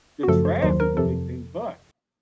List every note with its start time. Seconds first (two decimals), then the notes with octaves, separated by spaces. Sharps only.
0.23 F#4
0.28 F#2 C#3 F3 A3 A4
0.45 C5
0.62 D#2 D#3 F#3 C5
0.80 A#4
0.97 F2 C3 F3 A4